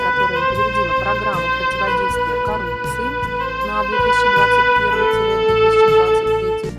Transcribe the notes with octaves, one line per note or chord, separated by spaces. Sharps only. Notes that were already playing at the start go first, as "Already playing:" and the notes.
Already playing: B4
C5
C5
B4
B4
C5
B4
A4